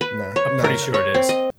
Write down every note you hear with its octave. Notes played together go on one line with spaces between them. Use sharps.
B4
C#5
A#4
C#5
C4
D#5